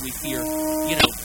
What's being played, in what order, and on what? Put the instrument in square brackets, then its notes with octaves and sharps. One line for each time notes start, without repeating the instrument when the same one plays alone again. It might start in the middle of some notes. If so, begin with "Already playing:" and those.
[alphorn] D#4